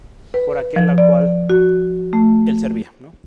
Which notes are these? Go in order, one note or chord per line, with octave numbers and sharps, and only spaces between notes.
B4
F3
D5
F#4
A3